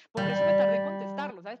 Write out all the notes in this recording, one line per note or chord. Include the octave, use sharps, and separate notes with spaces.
G3